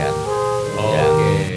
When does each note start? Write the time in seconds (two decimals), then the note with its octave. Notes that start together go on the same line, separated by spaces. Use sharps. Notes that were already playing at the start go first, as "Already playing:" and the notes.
Already playing: G4 A#4
0.25 G#4 C5
0.61 G2 D#3 G#3 G#4 C5
0.97 G4 A#4